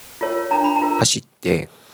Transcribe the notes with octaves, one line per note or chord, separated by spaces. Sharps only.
F4 A#4 C#5
D4 A#5
B5
A#5
F4 A#4